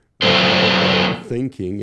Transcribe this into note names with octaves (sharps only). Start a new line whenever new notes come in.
B2 F#3 C4 F4 A4 C5